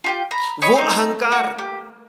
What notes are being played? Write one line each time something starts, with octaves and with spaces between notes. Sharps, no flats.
F4 G4 G5
A#5 B5
C#5 D#5 B5 C#6
C4 D#4
F#4
G4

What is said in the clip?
वो अहंकार